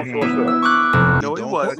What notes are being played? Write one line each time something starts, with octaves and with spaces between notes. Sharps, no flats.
B3 E4
E6
C#6 D6 F#6
F1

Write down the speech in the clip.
good hands. up. No, He he wasn't.